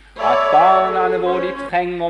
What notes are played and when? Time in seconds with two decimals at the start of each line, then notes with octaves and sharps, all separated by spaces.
0.18 A4 C#5 D5 E5 B5
0.84 G#4 A4
1.24 C#4 C5 C#5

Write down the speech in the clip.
at barna våre trenger